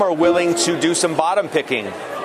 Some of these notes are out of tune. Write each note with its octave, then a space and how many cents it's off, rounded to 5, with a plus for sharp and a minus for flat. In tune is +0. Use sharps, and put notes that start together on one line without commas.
F4 -30 D5 -45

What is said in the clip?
are willing to do some bottom picking